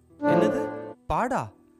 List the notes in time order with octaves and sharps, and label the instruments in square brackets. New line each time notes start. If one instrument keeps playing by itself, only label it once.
[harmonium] A2 F3 D4